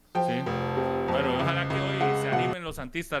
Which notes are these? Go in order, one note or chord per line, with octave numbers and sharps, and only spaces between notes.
F3 G5
F1
C3
F2
C#2
C#2
G#3 F#5
B2 F#5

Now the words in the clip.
Sí. Bueno, y ojalá que hoy se animen los santistas.